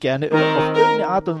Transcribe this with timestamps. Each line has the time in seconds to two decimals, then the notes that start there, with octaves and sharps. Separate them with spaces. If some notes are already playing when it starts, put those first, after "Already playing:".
0.33 D#3 C4 A#4
0.76 A#4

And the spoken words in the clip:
gerne äh, auf irgendeine Art und